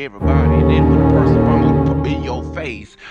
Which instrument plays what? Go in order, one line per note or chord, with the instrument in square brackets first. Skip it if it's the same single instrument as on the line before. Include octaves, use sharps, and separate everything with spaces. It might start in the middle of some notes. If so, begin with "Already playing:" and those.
[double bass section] A#1 D#2 D3 C#4